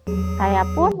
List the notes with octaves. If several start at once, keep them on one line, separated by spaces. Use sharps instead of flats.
E2 F#3 G#4